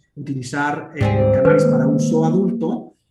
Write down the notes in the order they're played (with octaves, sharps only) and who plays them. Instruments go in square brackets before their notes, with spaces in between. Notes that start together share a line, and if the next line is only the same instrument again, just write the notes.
[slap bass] D2 G#2 [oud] G3 C4 G#4
[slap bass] D#3 G#3 [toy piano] B4
[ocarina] A#3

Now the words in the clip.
utilizar eh, el cannabis para uso adulto.